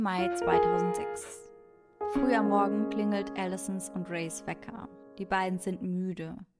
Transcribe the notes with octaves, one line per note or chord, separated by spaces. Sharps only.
F4
A#4
G#4
G#4
C#4
A#3
G#3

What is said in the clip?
Mai 2006. Früh am Morgen klingelt Allisons und Rays Wecker. Die beiden sind müde.